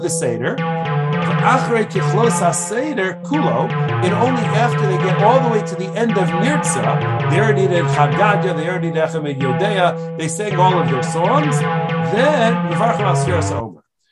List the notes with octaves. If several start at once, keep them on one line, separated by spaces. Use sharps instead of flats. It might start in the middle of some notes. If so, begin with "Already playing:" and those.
Already playing: E3
E3
D3
F3
E3
D3
E3
D3
F3
E3
D3
A#2
F3
E3
D3
D3
E3
D3
E3
E3
E3
F3
E3
D3
A#2
C#3
C#3
D3
E3
E3
D3
E3
E3
E3
E3
D3
E3
E3
F3
F3
E3
C#3
G2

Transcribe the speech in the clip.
the Seder, kulo, and only after they get all the way to the end of Nirtza, they already did Chad Gadya, they already did Echem Yodea, they sang all of their songs. Then Mevarchem al Sfiras Omer.